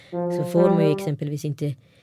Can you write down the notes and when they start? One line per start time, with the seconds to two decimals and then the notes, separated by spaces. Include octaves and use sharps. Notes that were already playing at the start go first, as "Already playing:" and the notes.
0.13 F3
0.56 G3